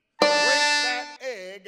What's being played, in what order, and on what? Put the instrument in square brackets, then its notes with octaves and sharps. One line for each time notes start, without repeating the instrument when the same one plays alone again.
[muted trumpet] D4 [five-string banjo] D5 [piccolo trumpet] A5